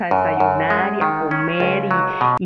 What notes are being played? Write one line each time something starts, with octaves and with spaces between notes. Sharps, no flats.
F#2
F#2
G#3
D#3
C#4
C#2
F#3
B2